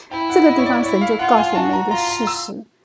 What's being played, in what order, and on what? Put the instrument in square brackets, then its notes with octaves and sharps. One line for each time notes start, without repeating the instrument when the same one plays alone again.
[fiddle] E4 [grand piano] G5
[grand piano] F#5
D#5
C#5
D5
[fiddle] E4 [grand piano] C#5
[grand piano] F5
[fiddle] F4 [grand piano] F#5
[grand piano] G#5
[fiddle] F#4 [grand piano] A5
[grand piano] A#5
[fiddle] F4 [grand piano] A#5
[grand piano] A#5
E6